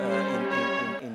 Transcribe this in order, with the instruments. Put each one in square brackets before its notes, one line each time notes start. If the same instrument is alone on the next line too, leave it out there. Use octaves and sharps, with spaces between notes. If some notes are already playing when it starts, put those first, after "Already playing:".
Already playing: [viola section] G3 C#4
C5
C#5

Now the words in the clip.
in, in, in, in